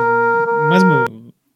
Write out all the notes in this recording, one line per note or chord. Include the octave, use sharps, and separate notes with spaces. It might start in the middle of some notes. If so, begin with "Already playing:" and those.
Already playing: A#4
A#4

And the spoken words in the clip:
mais uma